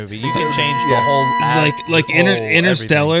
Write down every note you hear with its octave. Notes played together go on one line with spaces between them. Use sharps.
A#3 B5